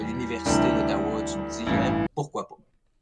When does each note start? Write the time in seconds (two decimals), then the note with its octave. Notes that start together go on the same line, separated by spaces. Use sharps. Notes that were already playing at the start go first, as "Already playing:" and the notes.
Already playing: E2 G3
0.46 D2 C3 E3 G3 D4
1.67 A1 G2 E3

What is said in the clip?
l'Université d'Ottawa. Tu te dis, hein, pourquoi pas?